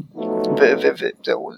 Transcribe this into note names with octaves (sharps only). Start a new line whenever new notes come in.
F3 F#3 A3 B3 D#4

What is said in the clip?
וזהו,